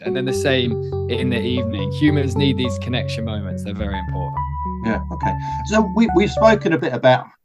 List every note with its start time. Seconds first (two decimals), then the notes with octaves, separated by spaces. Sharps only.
0.06 G3 F#4
0.28 G4
0.35 F#2
0.50 G4
0.64 C#3
0.71 G4
0.92 F#2 G4
1.14 A4
1.21 G3
1.36 A4
1.50 F#2
1.57 C#5
1.79 C#3 B4
2.07 F#2 G4
2.36 G3 A4
2.65 F#2 C#5
2.93 C#3
3.22 F#2
3.51 F#3
3.79 D2
3.94 A5
4.08 C#3
4.36 D2 B5
4.66 F#3
4.94 D2
5.22 C#3 A5
5.51 D2
5.80 F#3
6.08 D2 F#5
6.37 C#3 D5